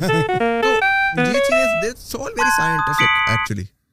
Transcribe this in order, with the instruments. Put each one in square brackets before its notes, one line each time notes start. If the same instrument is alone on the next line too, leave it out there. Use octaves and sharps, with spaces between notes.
[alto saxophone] A4
F#4
A#3
A4
G5
B3
C#5
E5
[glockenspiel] A5 C6 F#6 G#6
D#6
D#6 B6 C#7 D7 F#7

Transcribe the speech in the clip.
تو یہ چیزیں this all very scientific actually